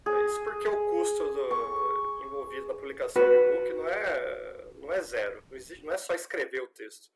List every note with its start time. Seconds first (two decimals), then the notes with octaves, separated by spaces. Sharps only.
0.06 G#4
1.51 C#6
3.16 F#4 B4